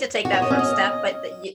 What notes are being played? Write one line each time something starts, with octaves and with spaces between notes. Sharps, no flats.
F#4
C#5
D#5
C#4
D#5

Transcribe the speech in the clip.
to take that first step, but the, you,